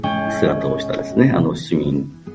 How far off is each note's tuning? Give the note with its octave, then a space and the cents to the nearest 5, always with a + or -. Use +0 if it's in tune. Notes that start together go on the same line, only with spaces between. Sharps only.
G#3 +30 C#4 +0 G5 +20